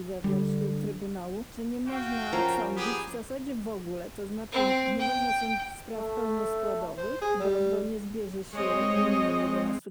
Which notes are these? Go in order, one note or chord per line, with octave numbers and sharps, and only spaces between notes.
D3 G3
F#4 F5 G5
F3 C#4 A#4
B3 G4 G#4
C4
G5
A3
C5
G#4
G3
G#3 C4 C#5 D#5